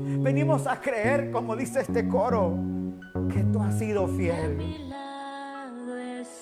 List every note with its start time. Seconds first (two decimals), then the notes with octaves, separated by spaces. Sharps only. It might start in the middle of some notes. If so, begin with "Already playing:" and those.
Already playing: C#3
1.04 A#2
1.89 F#2
2.30 F#2
3.15 F#2
3.36 G#2
3.99 F#2
4.42 F2